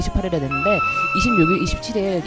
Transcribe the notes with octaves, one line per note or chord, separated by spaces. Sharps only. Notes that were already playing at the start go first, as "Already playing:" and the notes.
E6